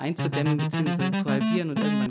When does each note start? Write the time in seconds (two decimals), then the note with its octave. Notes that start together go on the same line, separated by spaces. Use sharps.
0.19 C#3
0.33 C#3
0.45 D3
0.59 D#3
0.73 E3
0.87 F3
1.00 F#3
1.13 G3
1.28 G#3
1.41 A3
1.77 A3
1.82 G#3